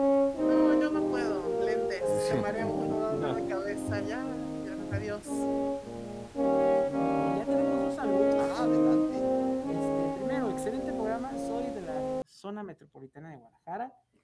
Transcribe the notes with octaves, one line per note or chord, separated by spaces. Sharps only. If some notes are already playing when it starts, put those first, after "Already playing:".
Already playing: C#4
A#2 G3 A#3 C4 D#4
C3 F3 G#3 D#4 G4
A#2 F3 A#3 G4 A#4
D#3 G#3 G#4 C5
D#3 G3 A#3 D#4 G4
C3 G3 A#3 C#4 F4
C3 F3 G#3 C4 D#4
D#3 A#3
C#3 F3 G#3
A#2 G#3 C#4
A#2 G#3
D#3 G3 A#3 C#4
D#3 G3 A#3 C#4
C3 G3 A#3 C#4
A#2 G#3 C#4
D#3 A#3 C4 D#4
A#2 G3 A#3 C4
D#3 G#3 C#4
D#3 A#3 C4
A#2 G3 A#3 C4
C#3 F3 A#3 C#4
D#3 G#3 C4